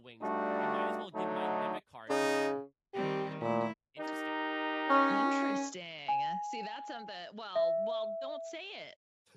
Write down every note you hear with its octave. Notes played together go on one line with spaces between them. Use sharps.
G2 G3 A3 D4 D#4 F#4
D3 F#3 A3 D#4
C#3 D#4
D#3 G3 C4 G4
A#2 A3 E4
D#4 G4 A#4
C#4
G#5
E5